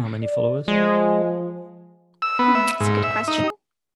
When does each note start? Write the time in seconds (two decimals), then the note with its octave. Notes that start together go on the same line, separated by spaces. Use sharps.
0.22 D5
0.68 F3 G#3
2.22 E6
2.39 B3
2.55 E5
2.80 G#2
3.04 E5
3.28 D#4